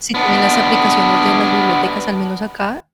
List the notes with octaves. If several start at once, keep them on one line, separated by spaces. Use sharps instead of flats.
B3 D4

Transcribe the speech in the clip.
si tienen las aplicaciones de las bibliotecas, al menos acá,